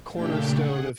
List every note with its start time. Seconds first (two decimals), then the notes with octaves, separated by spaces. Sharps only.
0.11 A#2 C#3 A3 D4 G4 G5
0.53 G#4 F#5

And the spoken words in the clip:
cornerstone of